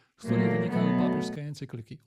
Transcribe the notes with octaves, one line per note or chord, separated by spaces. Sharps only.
A#2 F#3 A3 A#3
B2 F#3 A3 B3